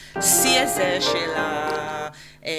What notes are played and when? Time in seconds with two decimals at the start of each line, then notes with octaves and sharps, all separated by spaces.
0.16 F2 C3 G3 G4
0.31 F4
0.38 G4
0.46 F4 G#4
0.76 D2 C3 D#3 G#4 C5
1.02 C5
1.06 A#4 D5
1.36 C2 A#2 G3 D4 G#4 C5
1.66 G4 A#4